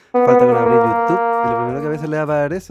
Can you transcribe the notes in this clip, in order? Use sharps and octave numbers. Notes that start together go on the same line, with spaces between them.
B3
B3
B3
A#3
A#3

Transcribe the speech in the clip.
falta con abrir YouTube y lo primero que a veces le va a aparecer es